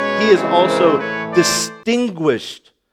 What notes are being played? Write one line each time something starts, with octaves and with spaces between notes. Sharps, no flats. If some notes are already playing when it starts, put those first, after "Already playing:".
Already playing: B2 G#3 C#4 B4 C#5
C#3 E3 G#3 C4
A#4 C5
A2 E3 A3 B4 C#5
C5 D5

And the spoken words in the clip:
he is also distinguished